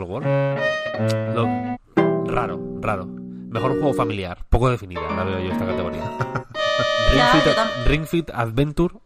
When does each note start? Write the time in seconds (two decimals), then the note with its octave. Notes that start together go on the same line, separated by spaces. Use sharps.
0.21 C#3
0.59 D#5
0.97 A2
1.41 B3
1.97 B1 E3 G3 E4 G4 C6
3.55 D4 F#4 A#4
4.95 G#4 A4 D5 A#5 C6 C#6
5.09 C3 E3 G#3 C#4 D6 F#6
5.49 A#2 D#3 A#3 C4 C#4 D#4
5.69 F#4 A4 B4 D#5
5.99 E5 A#5
6.19 C3
6.56 D5 D#5